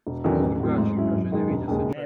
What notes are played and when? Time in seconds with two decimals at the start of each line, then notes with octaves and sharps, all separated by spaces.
0.07 E1
0.24 E2 D#3 F#3 C#4
0.42 A1
0.60 A2 F#3 C4
0.78 G#2
0.96 F#3 C#4 E4
1.14 F#2
1.32 D#3 G#3 D#4
1.49 E1
1.68 D#2 C#3 G#3